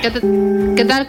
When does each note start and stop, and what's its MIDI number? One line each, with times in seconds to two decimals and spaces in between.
0.23 0.90 56
0.23 0.90 67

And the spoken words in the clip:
¿Qué, te- qué tal?